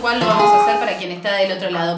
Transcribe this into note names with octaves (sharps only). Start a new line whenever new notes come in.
F3
G#3
G#4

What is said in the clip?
cual lo vamos a hacer para quien está del otro lado.